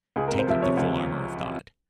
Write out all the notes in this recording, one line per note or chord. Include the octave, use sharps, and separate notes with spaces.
C#2 G#4
A#4
C3
C5
F3 E5
C3 C#5
C#2